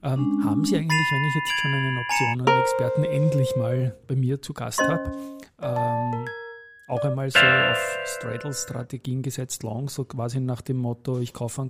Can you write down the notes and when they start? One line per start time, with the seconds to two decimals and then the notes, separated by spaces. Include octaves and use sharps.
0.16 G#3 C#4 D4
0.90 B5 A6 C7 D#7 F7
1.47 G#6 D7 F7 F#7
2.09 G#5 A#5 C#7 E7
2.47 A#4 C5
4.78 C#4 C5 D#5 C6
5.63 D5
5.76 A5
6.13 A#4
6.27 G#6
6.97 D5
7.35 B4 C5 D5 E5 F5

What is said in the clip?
Ähm, haben Sie eigentlich, wenn ich jetzt schon einen Optionen-Experten endlich mal bei mir zu Gast habe, ähm, auch einmal so auf Straddle-Strategien gesetzt, long, so quasi nach dem Motto, ich kaufe einen